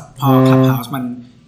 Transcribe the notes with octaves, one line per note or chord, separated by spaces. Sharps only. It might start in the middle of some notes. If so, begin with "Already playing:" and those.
C3